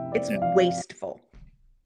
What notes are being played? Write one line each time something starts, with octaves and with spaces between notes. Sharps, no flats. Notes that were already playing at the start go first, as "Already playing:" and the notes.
Already playing: C3 F3 C4 E4 E5 G5
C4 D5
F3 F5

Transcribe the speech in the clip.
It's yeah. wasteful.